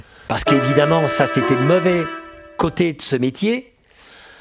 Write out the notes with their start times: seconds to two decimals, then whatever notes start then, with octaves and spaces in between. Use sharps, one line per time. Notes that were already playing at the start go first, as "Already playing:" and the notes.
0.47 G3 D#4 E4 G#4 D5 E5
1.41 F4 F#4
2.61 G5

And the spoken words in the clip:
Parce qu'évidemment, ça c'était le mauvais côté de ce métier,